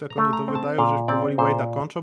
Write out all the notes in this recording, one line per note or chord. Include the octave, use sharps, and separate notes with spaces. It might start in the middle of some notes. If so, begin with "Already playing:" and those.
A#5
A3
A#5
C4
A5
A#2 F5
C4 D5
A#2 C5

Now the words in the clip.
jak oni to wydają, że już powoli Wade'a kończą,